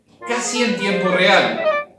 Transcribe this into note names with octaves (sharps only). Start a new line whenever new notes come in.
A#2 F4
F#4
F3 G#4
A4
A#2 B4
B4
F3 C5
D5
A2 C#5
F3 C5
A2 E5
D#5
D5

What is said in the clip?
casi en tiempo real.